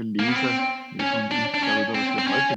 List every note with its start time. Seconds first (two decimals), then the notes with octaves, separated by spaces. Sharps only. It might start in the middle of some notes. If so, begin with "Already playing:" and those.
0.19 A#3
0.28 B3
0.36 C4
1.00 C#4
1.31 D4
1.54 D4
1.63 C#4
1.95 C4
2.19 C4
2.27 C#4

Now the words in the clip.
Leser, Eva und ich, darüber, was wir heute